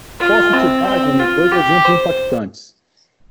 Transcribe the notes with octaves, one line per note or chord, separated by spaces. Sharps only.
F4
C4
C4
F4
G4
C5